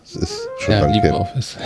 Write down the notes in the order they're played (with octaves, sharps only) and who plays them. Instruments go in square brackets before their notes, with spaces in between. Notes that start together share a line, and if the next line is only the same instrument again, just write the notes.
[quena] F4
F#4
G#4
A#4
C5
C#5
F5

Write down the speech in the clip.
Es ist schon ja, lange LibreOffice.